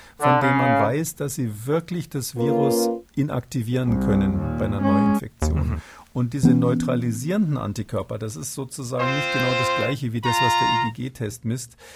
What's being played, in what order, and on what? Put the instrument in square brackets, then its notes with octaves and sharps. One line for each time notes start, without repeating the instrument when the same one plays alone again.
[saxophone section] D3
C#3
[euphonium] A#3 [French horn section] C#4 F4 B4
[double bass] C2
D#2 A#2
G#3 C#4
[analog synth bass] D#2
[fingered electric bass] E3 B3 C#4
[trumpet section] C4 F4 C5
F4 A#5